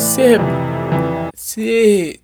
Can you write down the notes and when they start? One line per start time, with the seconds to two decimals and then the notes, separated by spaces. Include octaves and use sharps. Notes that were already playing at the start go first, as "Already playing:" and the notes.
Already playing: A2 E3 B4 D5
0.38 F2 C3 E3
0.92 F2 E3